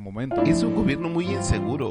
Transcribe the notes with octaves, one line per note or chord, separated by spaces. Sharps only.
F4
A2 F3 G#3 D4 E4
G2 E3 G3 C4 F4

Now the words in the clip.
momento. Es un gobierno muy inseguro,